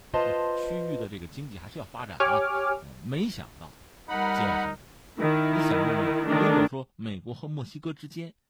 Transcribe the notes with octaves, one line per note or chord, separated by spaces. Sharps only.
F4 B4 C5 D#5 A5
G4 C#5 G#5 D6 F6
G3 D#4 A#4 F#5 B5 F6
D#3 E4
D#3 A3 D4